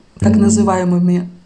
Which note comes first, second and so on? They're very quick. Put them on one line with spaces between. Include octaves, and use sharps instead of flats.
G2 A3 G#3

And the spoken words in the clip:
так называемыми